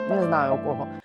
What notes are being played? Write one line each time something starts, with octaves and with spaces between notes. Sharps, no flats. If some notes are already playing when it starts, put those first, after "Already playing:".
Already playing: A3 C5
E5
G2 D5
E3 E5
G5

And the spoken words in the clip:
Не знаю у кого.